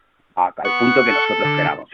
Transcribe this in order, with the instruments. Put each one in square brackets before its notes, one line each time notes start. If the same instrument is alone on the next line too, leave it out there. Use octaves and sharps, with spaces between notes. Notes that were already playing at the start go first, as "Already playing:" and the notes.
[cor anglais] B3 [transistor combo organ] F#5 C#6
[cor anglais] A4
[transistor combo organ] D3